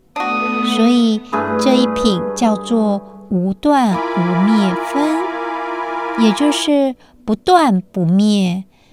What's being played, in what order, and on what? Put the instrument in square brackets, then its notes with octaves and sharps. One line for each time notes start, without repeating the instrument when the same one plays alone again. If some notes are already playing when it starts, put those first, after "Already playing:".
[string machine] A3 B3 [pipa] D4 F#4 [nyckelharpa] D#6
[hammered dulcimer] G2 A3 G#4 B4
[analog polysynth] E4 F4 A#4 G#5 B5 D6